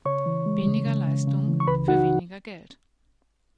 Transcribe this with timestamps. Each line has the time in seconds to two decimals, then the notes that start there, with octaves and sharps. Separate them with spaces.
0.05 C#3 C#5 C#6
0.26 E3
0.46 G#3
0.67 C#3
0.86 C#3
1.07 C#3
1.27 C#3
1.48 E3
1.60 C#6
1.67 C#2 B4 B5
1.88 D#4 F#4 F#5